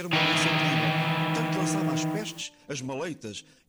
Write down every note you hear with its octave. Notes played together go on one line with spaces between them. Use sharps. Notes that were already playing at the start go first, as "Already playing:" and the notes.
D#3 E3